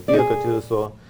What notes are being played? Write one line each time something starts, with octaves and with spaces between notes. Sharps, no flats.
D5
D#4
G#4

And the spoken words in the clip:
第二个就是说，